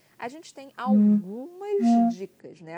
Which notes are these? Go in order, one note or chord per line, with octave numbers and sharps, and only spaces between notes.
G#3
A#3